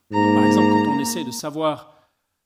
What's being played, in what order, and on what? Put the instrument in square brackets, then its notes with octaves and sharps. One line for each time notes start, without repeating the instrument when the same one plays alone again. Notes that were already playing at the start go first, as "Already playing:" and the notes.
[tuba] G#2 [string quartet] A#3 A#5